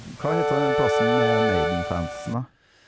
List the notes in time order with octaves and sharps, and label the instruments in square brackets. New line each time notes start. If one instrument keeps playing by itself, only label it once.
[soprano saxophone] A4 [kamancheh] D5 F#5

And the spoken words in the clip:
hva heter den plassen med Maiden-fansen, da?